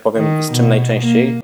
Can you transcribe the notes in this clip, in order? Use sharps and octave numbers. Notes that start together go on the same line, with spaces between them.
D#3
B2
A#3